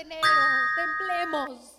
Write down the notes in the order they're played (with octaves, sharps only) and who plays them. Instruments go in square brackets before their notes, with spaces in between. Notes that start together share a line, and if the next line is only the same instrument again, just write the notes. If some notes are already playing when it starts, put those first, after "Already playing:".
[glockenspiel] D#6 G6 G#6 A#6 B6